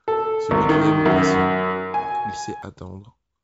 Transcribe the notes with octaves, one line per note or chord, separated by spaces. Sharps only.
A4
C2
D#3
F#2
G#5